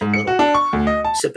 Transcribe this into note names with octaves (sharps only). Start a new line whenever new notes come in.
G#2
C#7
F#4
D4
C#6
D2
D#5
A5